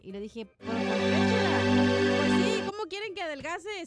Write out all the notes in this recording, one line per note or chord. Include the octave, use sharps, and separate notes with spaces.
G2 B3 G4 C#5 G5 A5